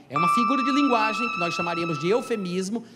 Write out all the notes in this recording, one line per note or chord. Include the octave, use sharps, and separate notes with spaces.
D6 E6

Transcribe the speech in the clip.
É uma figura de linguagem que nós chamaríamos de eufemismo.